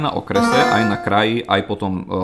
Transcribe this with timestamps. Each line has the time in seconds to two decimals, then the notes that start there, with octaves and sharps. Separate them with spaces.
0.35 A#3
0.44 A#4
0.52 B3
0.60 F4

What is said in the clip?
na okrese, aj na kraji, aj potom e,